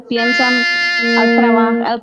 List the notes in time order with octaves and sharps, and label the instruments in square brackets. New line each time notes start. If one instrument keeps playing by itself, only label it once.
[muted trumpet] F4
[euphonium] A#3